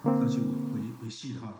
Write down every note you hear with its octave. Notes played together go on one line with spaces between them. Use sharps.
D3 A#3 C4